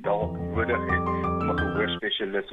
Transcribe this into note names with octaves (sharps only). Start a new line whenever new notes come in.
E3 A#5
F2
F2
F2
G3 C6
F2 D6
G3 C6
F2 D6
D3 E6
F2 G6
F3 F6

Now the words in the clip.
dalk nodig het om 'n gehoorspesialis